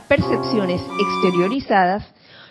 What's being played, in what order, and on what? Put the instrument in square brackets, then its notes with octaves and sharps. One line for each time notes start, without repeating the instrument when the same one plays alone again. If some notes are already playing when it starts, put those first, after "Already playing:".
[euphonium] C3 [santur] F3 C#4
[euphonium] F#3 [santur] B5 [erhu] D6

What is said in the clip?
percepciones exteriorizadas